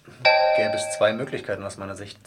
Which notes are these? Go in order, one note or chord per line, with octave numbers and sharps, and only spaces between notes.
C5 C#5 D#5 G5 A5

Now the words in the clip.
gäbe es zwei Möglichkeiten aus meiner Sicht.